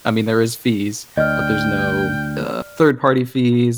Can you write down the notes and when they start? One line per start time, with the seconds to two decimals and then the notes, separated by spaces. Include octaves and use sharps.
1.17 D2 D5 D#5 G5 F6